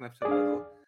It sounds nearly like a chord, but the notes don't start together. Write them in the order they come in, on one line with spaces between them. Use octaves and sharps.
D5 G#4 D4 F5